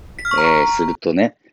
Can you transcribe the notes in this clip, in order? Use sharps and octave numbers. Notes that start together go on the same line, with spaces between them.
B6
F6
C#6
A#5